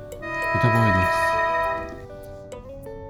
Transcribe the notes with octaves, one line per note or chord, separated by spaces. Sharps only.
E4 D#5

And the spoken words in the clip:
歌ボーイです。